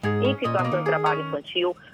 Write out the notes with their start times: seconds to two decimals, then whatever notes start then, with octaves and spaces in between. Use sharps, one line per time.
0.03 G#2 G#4
0.25 C#4
0.44 A#2 D#5
0.59 B2
0.64 A#3
0.72 D#3
0.86 G#4
1.06 C#4